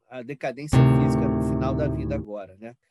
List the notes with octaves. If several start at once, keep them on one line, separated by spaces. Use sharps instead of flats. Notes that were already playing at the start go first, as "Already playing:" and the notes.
D2 A2 C3 D#3